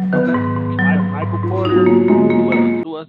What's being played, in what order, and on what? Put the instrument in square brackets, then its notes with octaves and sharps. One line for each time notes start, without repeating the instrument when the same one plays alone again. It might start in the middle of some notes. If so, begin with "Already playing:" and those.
Already playing: [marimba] F#3
[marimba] D#3 [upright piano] B3
[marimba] G#2
G#2
F#3
G#2
G#2
[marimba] G#2 [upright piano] F3
[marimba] D#4
[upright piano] F3
F#3
[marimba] A#3
[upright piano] G#3 [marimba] A#3
[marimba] A#3
A#3